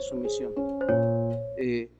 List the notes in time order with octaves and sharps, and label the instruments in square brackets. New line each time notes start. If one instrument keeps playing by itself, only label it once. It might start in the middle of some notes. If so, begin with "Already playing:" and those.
Already playing: [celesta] C5 [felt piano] C#5
[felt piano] G#4
C#4
[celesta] C5
[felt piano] A#2 [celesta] C#5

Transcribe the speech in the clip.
sumisión. Eh,